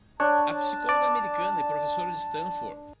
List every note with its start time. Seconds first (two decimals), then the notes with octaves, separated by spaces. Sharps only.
0.20 D4 C#5 A5
0.89 D5